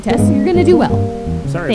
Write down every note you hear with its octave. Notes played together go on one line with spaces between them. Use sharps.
A#3
G2 G#3 B3
G2 G3 A#3
A#3
B3
G2 G3 A#3
E2
C#3